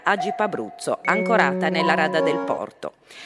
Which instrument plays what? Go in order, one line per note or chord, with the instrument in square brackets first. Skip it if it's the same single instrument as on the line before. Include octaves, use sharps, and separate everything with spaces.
[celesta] F5 F#5
[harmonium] F#3 [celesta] C#7
[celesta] F5 B5 C6
[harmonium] C#4 A#4 C#5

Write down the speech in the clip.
Agip Abruzzo ancorata nella rada del porto.